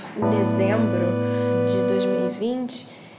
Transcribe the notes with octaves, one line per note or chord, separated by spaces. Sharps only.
A2 B3 B4 D5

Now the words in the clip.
em dezembro de 2020